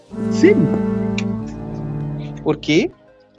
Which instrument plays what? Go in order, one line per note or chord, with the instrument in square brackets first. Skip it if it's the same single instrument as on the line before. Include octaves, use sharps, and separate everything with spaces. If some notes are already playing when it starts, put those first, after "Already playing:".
[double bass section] A1 G3 A3
A1 D3